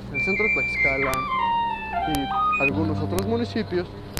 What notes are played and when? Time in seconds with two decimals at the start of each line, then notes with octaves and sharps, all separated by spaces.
0.15 D7
0.36 C7
0.45 D7
0.76 C7
0.86 D7
0.94 C7
1.03 C6
1.08 D6
1.28 C6
1.39 A#5
1.70 A5
1.93 F5
2.01 G5
2.31 D#6
2.52 D#7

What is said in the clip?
el centro de Tlaxcala y algunos otros municipios